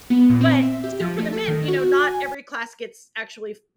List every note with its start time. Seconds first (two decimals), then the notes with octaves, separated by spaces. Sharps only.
0.10 B3
0.30 A#2
0.41 C4
0.63 E5
0.84 G4
1.00 F3
1.18 A3
1.32 A4
1.48 D#3
1.68 F#4
1.99 G#5